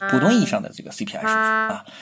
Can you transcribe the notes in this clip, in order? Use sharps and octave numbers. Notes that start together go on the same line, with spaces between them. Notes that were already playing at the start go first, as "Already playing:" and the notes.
Already playing: G3
A3